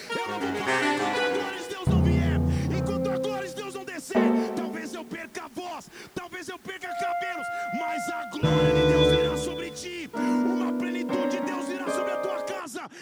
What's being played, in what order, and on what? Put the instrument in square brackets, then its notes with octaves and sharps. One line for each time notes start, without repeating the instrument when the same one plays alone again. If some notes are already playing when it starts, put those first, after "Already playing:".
[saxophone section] A#4
G#2
F#2
G#3
C3
D4
G#2
B4
F#2
[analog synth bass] E2 [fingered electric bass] C#3 F3 G#3
[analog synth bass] C4
[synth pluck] G#3 A#3 F#4 A4 C5
[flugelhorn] F5
[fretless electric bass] D2 D#3 D4 [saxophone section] D3 B4
[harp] B3 D4 E4 A#4
C4 D4 C5 C#5 A#5
C#4
G#4 C5 D5 D#5